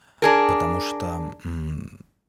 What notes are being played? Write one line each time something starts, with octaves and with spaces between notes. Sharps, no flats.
D4 G#4 A#4